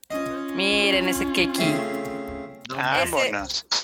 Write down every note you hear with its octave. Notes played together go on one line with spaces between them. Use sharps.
C#4 F4 D#5
C#3 A3 C4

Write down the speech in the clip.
Miren ese keki. No, vámonos.